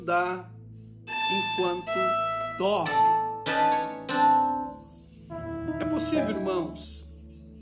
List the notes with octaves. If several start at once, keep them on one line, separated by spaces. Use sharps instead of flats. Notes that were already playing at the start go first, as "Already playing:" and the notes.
A5
E5
A4 D5
C#4 D#4 B4 D5 A5
C#5
C4 D4
E2 A#2 D#3 E4
D#4
F#3 D4 C#5 D#5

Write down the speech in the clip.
dá enquanto dormem. É possível, irmãos,